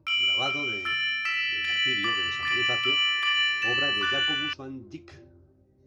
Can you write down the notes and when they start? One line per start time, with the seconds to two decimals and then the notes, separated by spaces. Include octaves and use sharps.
0.07 E6 D7 F#7
0.46 E6 D7 F#7
0.85 E6 A6 D7 F#7
1.25 E6 B6 E7
1.64 A6 D7 F#7
2.03 D6 A6 F#7
2.43 D6 A6 D7 F#7
2.84 E6 D7 F#7
3.23 D6 A6 D7 F#7
3.62 A6 E7
4.01 D6 F#6 A6 F#7